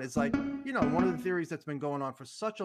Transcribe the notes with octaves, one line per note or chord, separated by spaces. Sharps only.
A#3
C#4
B3
B3